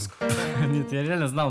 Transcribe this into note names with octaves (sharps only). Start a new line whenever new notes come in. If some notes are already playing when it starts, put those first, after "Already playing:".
G3 A#3
F3
D#3
A#3